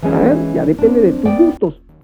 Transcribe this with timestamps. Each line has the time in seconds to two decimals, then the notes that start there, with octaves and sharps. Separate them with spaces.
0.02 E3 G#3 C#4
0.79 C4 D4
1.25 B3 D5 G5